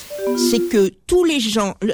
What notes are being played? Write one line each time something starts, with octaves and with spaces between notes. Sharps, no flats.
D5
G4
B3
F4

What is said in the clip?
c'est que tous les gens,